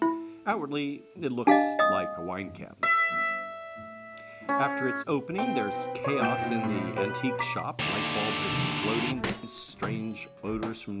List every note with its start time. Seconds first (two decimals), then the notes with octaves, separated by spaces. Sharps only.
0.02 E4
1.47 D4 G4 D#5 F5 G#5
1.79 D#5 D#6
2.83 E5
4.49 C#4
5.38 C4 G5
6.04 C#5 D#6
6.20 A#2 G5 G6 E7
6.63 A2
6.96 G4 B4
7.39 A#5 D6 B6
7.79 D#2 D3